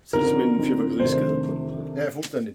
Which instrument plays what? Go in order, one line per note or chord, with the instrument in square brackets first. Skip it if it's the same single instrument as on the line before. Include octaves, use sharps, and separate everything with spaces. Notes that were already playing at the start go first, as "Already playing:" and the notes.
[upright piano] D3 F3 C4 D#4 [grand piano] A#4
[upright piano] D3 F3 C4 D#4
[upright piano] C3 D#3 A3 D4 [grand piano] C5